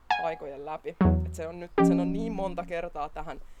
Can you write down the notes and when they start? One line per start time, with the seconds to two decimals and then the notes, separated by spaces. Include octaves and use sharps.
0.10 F#5 G#5
1.01 E2 F#3
1.78 F3 C#4 G4